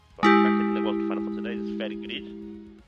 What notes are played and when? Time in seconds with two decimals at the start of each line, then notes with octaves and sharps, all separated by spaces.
0.23 G#3 E4 G4